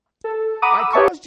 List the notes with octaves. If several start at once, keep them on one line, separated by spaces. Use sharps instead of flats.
A4
F#5 A#5 B5 D6 D#6 D#7
E6
G4 B4 C#5 E5 A5 C#6